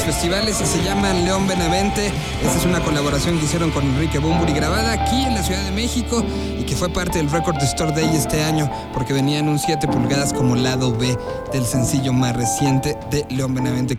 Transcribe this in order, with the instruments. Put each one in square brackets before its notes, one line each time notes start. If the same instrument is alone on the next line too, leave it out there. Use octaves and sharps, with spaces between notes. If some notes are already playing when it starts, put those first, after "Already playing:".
Already playing: [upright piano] E5 F5
F5
E5
F2 D3 G3 F5
F5
G5
E5
F5
G5
G5
F5
G5
C2 C3 F3
A5
B1 A2 F3 G5
F5
G5
G5
G5
E1 D2 C3 G3
A5
G5
F5
F5
C2 B2 A3 F5
E5
F5
G5
A5
A5
G5
G5
G5
E1 D2 D3 F3 G5
F5
A4
G4
A4
B4
C5
D5
G1 G2 E3 E5
F5
G5
G5
G5
A5
E2 D3 A3 A5